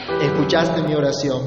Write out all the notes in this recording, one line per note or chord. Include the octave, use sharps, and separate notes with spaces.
E3 G4 B4
F#2
F#2
C#4